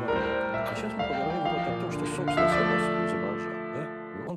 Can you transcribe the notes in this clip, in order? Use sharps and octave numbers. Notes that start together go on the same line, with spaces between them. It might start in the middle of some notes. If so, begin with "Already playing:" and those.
Already playing: A2
G3 A#4
C5
A#4
G3
A#2 E5
A3
G3 F5
G5
E3
G5
F3 F5
A#2
D3
D3
F5
F3 E5
D5
A3